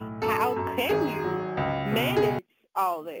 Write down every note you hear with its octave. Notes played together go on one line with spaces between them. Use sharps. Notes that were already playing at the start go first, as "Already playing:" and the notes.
Already playing: B1 A2
F#2 A4
F#2
G#1 G#4
F#3
C#2
B2
G#4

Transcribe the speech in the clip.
how can you manage all this?